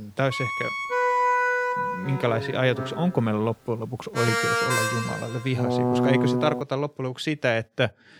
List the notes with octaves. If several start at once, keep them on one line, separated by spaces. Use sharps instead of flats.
C#6
B4
F#3
C#3
C3
A#3
C5
B2